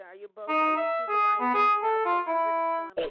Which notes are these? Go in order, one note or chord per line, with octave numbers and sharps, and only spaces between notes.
D#4
E5
G#4
B3
G#4
A4
F4
E4